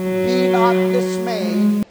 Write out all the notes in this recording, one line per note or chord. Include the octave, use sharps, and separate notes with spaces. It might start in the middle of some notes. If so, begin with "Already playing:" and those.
Already playing: F#3
G#3